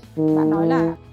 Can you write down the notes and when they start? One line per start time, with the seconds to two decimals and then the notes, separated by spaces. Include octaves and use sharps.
0.17 D#3
0.55 E3